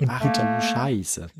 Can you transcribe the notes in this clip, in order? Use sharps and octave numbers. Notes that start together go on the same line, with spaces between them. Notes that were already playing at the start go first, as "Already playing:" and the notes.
A3 A#3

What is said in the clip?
Und Ach Butter. du Scheiße.